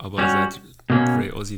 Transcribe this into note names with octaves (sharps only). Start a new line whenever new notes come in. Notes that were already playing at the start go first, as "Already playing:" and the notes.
G3 C#4 F#4
B2 A#3 C#4